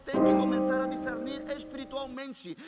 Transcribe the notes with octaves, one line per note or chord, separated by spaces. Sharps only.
G3 C4 D#4 G4 C5